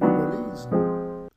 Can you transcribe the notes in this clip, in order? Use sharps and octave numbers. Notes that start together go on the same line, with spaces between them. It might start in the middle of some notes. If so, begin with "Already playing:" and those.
D#3 F#3 B3 D4
F3 G#3 C4